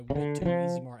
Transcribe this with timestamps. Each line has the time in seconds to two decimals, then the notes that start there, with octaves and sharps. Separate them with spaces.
0.10 C#3
0.15 D3
0.42 F#3
0.46 F3